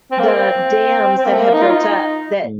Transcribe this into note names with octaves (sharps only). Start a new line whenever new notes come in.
C4
A#3
C4
C4
A#3
A3
A#3
D#4
F4
D#4